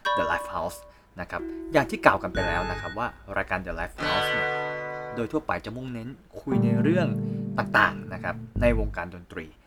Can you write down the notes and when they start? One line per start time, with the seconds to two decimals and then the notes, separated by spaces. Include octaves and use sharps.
0.05 D5 B5 C#6 G6
1.39 E4 F#4
2.35 G1 G#4 A4 F#6 A#6
3.98 B2 D3 B3
6.52 A#2 D3 G3 A3
8.56 G1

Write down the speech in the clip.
The Life House นะครับ อย่างที่กล่าวกันไปแล้วนะครับว่ารายการ The Life House เนี่ย โดยทั่วไปจะมุ่งเน้นคุยในเรื่องต่างๆนะครับในวงการดนตรี